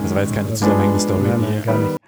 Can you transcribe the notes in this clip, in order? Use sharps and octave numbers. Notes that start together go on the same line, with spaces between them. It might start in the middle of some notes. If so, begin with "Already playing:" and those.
Already playing: G#2 D#3 G#3 C#4
G#2 F3 G#3 B3 D4
D#3 G3 B3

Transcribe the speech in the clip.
Das war jetzt keine zusammenhängende Story. Nein, nein, gar nicht.